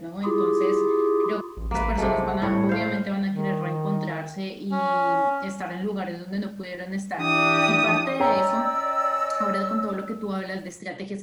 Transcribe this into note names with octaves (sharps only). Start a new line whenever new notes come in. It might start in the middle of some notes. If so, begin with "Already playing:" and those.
E4 F4 G4 G#4
A1
A1 A#3 B4
B1 C3 G#3 A3
A2 G3 C#5
C5 F5
D#3
C#4
E3 D4 G4 D#6
C#4 D5 D#5 G5 A#5 E6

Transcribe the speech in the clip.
¿no? Entonces, creo que las personas van a, obviamente van a querer reencontrarse y estar en lugares donde no pudieron estar. Y parte de eso, ahora con todo lo que tú hablas de estrategias